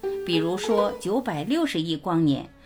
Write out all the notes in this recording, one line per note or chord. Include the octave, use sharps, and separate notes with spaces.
G4
G#4
A4
A#4
B4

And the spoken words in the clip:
比如说九百六十亿光年